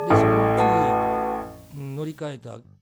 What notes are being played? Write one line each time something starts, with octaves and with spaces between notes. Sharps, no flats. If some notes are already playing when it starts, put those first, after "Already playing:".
Already playing: G#4 D5 A5
A1 A2
F#4 B4 F#5 A5